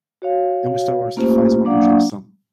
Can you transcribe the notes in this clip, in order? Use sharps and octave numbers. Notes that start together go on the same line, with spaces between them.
F#4 C#5 F5
A3 A#3 C#4 F4 G4 C5
F#3 A#3 D4 D5 F5 F#5